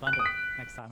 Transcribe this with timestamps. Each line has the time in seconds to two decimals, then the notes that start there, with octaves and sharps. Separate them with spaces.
0.07 F#6
0.13 D7
0.19 D#6
0.26 B6